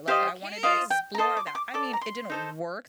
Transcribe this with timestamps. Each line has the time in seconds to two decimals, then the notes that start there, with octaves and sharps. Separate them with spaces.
0.08 G4 C5 D#5 F5
0.63 F4 C5 D#5 F5
0.90 G5
1.15 A#5
1.18 A4 C5 D#5 A5
1.37 D6
1.47 C6
1.55 D6
1.74 A4 D5 D6
1.93 A#5
2.01 C6
2.30 D#4 A4 C5